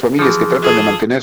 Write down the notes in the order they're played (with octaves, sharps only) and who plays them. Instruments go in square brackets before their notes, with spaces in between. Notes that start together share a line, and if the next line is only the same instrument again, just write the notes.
[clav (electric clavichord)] E3 F3 [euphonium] G#4
[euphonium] F4 [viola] G#4 A4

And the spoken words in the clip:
familias que tratan de mantener